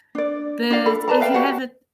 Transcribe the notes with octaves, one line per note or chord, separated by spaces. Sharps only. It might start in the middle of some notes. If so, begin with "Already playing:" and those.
D4 D5
D4 F4 D5 F5
A4 B5
B4 D5 A5 A#5
B4 E5 F5 G5
F#4 G4 F#5 A5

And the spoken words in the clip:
But if you have a